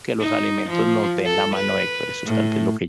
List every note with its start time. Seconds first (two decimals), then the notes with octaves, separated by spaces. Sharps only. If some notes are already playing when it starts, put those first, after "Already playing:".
0.20 D#4
0.69 F3
1.25 A4
1.55 B4
2.26 A2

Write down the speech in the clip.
que los alimentos nos den la mano, Héctor. Eso es tal vez lo que